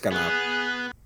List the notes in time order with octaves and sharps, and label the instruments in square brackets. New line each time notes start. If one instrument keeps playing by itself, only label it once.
[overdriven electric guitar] B3 [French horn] G#4 [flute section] F#6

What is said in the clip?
κανένα